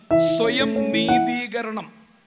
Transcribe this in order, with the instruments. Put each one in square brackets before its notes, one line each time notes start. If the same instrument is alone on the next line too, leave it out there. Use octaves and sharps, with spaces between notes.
[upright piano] E3 E5
E3
C#4
A3
C#4
E3
E4 F#5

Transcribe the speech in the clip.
സ്വയം നീതീകരണം.